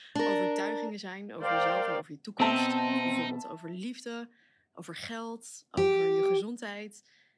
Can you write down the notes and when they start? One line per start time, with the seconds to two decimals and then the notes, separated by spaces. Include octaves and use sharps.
0.15 D4 A#4
1.40 A#4 C5 D5 F5 G5
2.40 B2 C4 D#4 E5 A5
5.77 G4